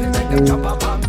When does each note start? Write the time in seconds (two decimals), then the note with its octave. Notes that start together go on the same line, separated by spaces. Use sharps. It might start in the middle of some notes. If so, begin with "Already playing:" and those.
Already playing: B3
0.29 C#3